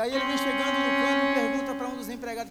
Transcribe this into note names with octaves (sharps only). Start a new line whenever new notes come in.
C4 C#4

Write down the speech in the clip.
aí ele vem chegando do campo e pergunta para um dos empregados: